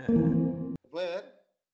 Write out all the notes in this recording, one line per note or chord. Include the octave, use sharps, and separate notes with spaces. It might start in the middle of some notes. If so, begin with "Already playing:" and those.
A#3
E3
C4